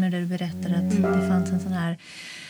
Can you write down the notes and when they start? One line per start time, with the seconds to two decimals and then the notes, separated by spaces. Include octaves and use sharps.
0.48 F#2
1.03 G4 E5 F5